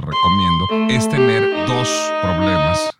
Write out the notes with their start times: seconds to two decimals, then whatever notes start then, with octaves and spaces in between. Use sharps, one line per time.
0.12 C6
0.69 A3
1.16 G4
1.54 D#4
2.40 D#4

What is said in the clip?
recomiendo. Es tener dos problemas